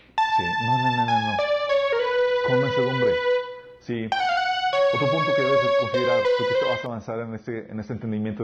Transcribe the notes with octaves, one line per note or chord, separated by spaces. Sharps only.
A5
G#5
D5
C#5
A#4
B4
G5
F#5
F5
F#5
C#5
C5
B4
C5